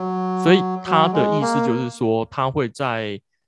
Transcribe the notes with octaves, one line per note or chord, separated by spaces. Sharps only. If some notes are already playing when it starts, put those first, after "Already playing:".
Already playing: F#3
F#3
G#3
A#3